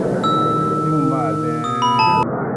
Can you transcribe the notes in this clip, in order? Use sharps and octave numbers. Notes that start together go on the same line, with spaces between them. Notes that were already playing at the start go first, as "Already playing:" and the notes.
Already playing: F#3
D#3 E6
C3 D#6
B5
A5